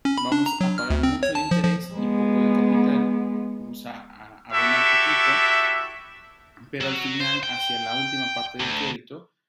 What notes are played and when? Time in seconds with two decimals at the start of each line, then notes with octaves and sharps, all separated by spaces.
0.05 C#4
0.18 B5
0.32 D4
0.46 A#5
0.61 F#3
0.78 F6
0.90 D2
1.03 C4
1.23 C#5
1.35 A5
1.51 F3
1.64 F3
1.95 G#3 B3
4.53 E4 F#4 G4 A4 E5
6.81 F#3
7.20 C5
7.43 G5
8.60 D2